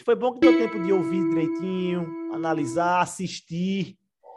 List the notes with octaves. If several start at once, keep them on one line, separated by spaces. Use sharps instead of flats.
E4 C#7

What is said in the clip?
Foi bom que deu tempo de ouvir direitinho, analisar, assistir.